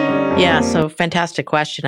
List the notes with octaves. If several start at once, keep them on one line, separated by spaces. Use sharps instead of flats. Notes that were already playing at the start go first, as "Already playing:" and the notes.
Already playing: D3 C#4 D#4
G3
F2
A#3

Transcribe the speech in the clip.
Yeah, so fantastic question.